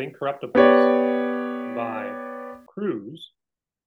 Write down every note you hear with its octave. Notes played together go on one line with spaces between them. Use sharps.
B3 G4 C#5 D5